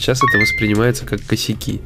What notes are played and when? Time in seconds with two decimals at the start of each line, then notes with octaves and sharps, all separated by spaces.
0.21 C#6
0.28 A#6
0.34 A6
0.41 C7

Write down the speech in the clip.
Сейчас это воспринимается как косяки.